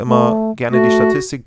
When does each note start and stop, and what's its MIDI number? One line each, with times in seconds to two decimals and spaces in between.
0.07 0.51 57
0.70 1.10 57
0.70 1.21 66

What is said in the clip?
immer gerne die Statistik,